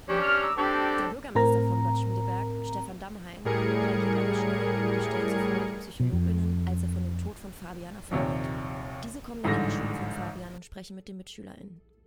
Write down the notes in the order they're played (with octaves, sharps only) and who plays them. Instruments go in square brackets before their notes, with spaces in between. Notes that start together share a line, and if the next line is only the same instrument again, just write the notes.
[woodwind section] F3 G4 [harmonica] G3 C#4 D4
[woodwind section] F6
A#5 D6 E6
[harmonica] C4 A4 D5 [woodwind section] D4 G4
[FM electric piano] A2 C4 A#4 A#5
[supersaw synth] A2 G3 G#4 A#4 G#6 C#7
[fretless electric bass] B2
F2
[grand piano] A#1 D#2 C3 C#5
A1 G#2 D3 G3 A#6